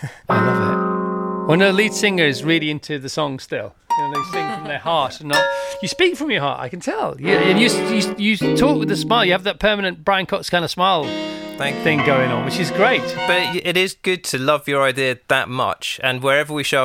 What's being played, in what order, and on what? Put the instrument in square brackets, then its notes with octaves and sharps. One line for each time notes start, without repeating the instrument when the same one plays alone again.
[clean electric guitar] F#3 G#3 C4
[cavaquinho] A#5
D6
G4
[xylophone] C#5 A#5 F6 A6
[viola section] D3 E3 C#4 D#4
F#3 G#3 D4 C#5
[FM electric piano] D#3 C4 D4 D#4 G4 A#4
[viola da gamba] F3 G#3 D#4
[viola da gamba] F3 G#3 A4 [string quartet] A#3
[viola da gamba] E3 B3 [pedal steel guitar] F#4 E5 C6
[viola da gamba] F3 B3 [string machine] C5
[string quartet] F#5 A#5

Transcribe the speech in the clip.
I love it." One of the lead singers really into the song still, you know, they sing from their heart and not. You speak from your heart. I can tell. You, and you you you talk with a smile. You have that permanent Brian Cox kind of smile Thank you. thing going on, which is great. But it, it is good to love your idea that much, and wherever we show